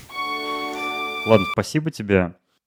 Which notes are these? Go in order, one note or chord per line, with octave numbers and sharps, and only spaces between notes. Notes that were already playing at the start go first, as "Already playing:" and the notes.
A3 D4 F#4 A4 C#6
D6